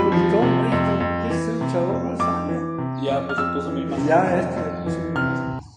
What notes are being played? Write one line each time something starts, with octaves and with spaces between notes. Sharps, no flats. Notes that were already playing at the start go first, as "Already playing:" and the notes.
Already playing: F2 B5
F3
C3
F2
F2
E3
C3
F2
F2 D6
E3
C3
F2
F6
F2 E6
E3
C3
F2
F2
E3
C3 F6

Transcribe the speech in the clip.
invitó, oye, ¿te- ¿quieres ser luchador? No, sale. Ya, pues se puso mil Y máscaras. ya este puso mil máscaras.